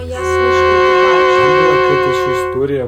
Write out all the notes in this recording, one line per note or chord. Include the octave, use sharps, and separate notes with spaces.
F#4 C5